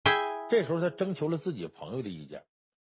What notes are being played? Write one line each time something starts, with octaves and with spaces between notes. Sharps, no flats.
E4 G#4 E5 G5 G#5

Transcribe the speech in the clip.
这时候他征求了自己朋友的意见，